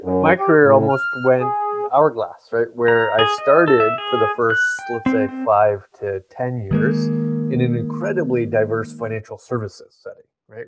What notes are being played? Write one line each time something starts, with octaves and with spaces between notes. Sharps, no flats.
F#2
G4
A2
F6
G#4
A#5
G#4
D#5
A4
E5
G#4
F#6
G5
C4
C4
D#3 G#3 A#3